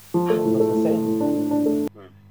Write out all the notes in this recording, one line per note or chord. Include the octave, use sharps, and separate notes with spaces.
F3
A3
A2
A3
A2
A3
A2
D4
A2
D4
A3